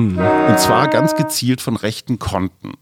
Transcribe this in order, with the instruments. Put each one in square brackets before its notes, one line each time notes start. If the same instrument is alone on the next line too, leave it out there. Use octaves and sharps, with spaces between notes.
[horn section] F#2 D#3 F#3 D#4